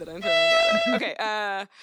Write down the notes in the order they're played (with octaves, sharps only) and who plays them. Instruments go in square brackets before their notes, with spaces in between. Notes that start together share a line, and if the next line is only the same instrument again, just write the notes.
[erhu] E5